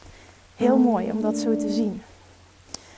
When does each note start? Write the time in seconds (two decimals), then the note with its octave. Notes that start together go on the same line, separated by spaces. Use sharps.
0.61 A3 A#3
1.22 D4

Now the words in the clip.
heel mooi om dat zo te zien.